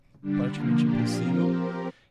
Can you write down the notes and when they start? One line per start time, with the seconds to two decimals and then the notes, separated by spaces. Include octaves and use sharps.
0.21 D3 G3 D4
0.51 D3 F3 A#3
0.81 A#2 F3 A#3 D4 G4
1.11 F3 C4 F4 A#4
1.41 F3 C4 G4 A#4